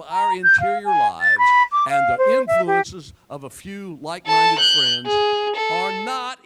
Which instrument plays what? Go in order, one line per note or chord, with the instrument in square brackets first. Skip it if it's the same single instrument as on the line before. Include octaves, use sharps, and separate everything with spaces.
[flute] A#5
G6
F5
G#5
A6
B5
D6
F5
C5
E5
G4
[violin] A4 A5
F#6 G6
G#4
A4